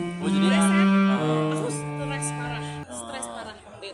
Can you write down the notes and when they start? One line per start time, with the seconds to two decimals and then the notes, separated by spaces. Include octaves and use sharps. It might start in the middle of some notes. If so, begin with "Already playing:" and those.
Already playing: F3
0.25 G3
1.19 D#3
1.66 D3